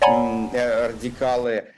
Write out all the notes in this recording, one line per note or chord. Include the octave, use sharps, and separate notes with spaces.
C#5 D5 F#5 G#5 A#5 B5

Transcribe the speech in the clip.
э, радикалы,